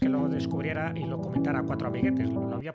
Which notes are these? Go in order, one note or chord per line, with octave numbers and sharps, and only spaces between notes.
G3 C4
E3
A2
E3
A2
E3
E3
G3
E3 C#4
A2
A2
G3
A2 C4
A2
G3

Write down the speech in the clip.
que lo descubriera y lo comentara a cuatro amiguetes, lo había